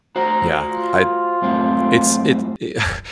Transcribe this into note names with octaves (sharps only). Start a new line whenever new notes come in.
F#4 C5 A#5
F4
F#2 A2 C4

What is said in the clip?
yeah. I, it's it. it